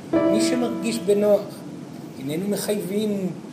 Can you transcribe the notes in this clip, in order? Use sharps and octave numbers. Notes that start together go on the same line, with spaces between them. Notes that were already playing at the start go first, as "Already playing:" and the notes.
E4 D5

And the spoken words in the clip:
מי שמרגיש בנוח, איננו מחייבים